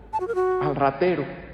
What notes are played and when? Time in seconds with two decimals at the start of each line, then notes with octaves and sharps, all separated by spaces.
0.13 A5
0.20 F#4
0.28 A#4
0.35 F#4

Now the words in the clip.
al ratero.